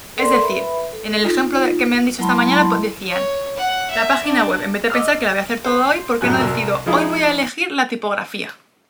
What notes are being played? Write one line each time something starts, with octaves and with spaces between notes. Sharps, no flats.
A4 A#4 D5 C6
B4 E5 B5
A4
D#4 F4
F#3 G#3 E4 A5 B5 C6
C#5
F#5
E5
D4
D#5 D6 E6 F6
C5
F#2 A2 G3 G#5 F#6
C2 A#4 E6
F3 G#3 D#4 E4 G#4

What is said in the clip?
Es decir, en el ejemplo que me han dicho esta mañana pues, decían, la página web, en vez de pensar que la voy a hacer todo hoy, ¿por qué no decido, hoy voy a elegir la tipografía?